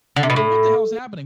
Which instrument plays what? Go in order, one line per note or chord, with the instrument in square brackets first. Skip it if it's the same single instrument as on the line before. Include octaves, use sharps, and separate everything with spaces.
[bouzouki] D3
C3
B2
A2